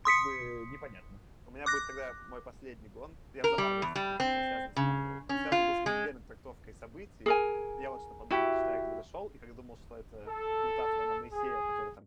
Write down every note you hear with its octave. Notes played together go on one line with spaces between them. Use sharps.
C6 D#6 B6 C#7
D6 F#6 A#6
A#4
G3
E2
G3
C4
C#3
C#4
F4
G#3
G#4 A#4 G#5
E4 F#4 G4
A4
G#4